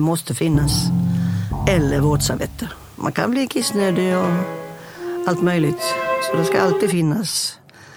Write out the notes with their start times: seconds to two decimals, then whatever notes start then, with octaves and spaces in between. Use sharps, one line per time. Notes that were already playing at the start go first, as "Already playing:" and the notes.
0.54 B1 D3 E3 D4
0.70 G#2 C3 F3
1.51 G1 C#2
3.61 C#4
3.80 G#3
4.11 C#4 G#4
4.24 E3
4.96 F4
5.79 C5 E5
6.28 G4 G#4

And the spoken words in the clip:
måste finnas. Eller våtservetter. Man kan bli kissnödig och allt möjligt. Så det ska alltid finnas